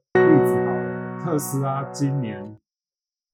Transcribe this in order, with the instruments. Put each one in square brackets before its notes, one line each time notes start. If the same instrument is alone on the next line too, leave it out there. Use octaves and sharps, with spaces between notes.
[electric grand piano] B2 F#3 F#4 F#6 A#6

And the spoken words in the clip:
例子好了，特斯拉今年